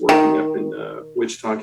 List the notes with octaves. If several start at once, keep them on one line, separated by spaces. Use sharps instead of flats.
D#3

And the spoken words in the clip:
working up in uh, Wichita,